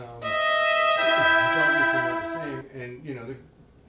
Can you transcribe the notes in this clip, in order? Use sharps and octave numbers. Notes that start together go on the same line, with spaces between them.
D#5 E5
E4 G5